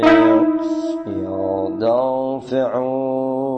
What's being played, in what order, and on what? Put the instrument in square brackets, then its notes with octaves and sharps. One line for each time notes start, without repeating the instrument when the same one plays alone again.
[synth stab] D#4 E4